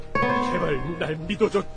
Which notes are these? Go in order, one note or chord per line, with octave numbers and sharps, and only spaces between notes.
C#5
B3
C5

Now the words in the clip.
제발 날 믿어줘.